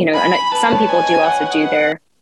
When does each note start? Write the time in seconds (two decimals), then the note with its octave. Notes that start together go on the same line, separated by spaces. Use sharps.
0.15 G#5 B5
0.52 B4 A5
0.71 C#5
0.89 D#5 G#5
1.02 C#5
1.14 C#5
1.27 D#5 F#5
1.39 B4
1.51 D#5
1.64 B4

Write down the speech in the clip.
you know, and uh, some people do also do their